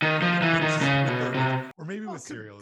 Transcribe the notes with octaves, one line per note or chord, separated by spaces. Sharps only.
D#3
F3
E3
D#3
C#3
B2
C3